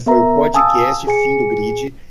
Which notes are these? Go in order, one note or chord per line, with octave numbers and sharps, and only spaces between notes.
B3 A#4 E5 A#5
F5 G#5 A5 D#6 E6
G#4 G#5 C#7